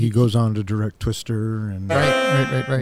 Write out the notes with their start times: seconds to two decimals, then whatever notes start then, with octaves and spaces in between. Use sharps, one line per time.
1.90 E3
1.95 C#3
2.00 C4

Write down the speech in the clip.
he goes on to direct Twister and Right, right, right, right.